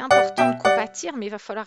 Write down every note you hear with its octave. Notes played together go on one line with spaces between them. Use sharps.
G3 D5 F#5
B2 E5 G5
G3 D5 F#5